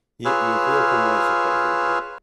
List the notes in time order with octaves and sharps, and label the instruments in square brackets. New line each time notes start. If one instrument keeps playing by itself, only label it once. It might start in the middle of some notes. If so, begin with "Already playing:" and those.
[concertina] F4 G#4 B4 C#5 E6 F6